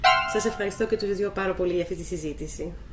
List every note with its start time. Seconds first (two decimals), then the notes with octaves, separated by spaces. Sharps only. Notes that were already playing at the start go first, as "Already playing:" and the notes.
0.04 E5 F#5 G5 C6 E6 F6